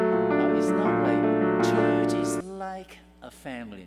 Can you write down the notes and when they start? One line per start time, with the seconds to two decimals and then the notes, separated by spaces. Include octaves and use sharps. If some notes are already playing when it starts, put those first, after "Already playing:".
Already playing: F#3 A3
0.12 A#2
0.30 D4
0.49 A3
0.68 F#3
0.85 A#2
1.04 D4
1.23 A3
1.41 F#3
1.59 A#2
1.78 D4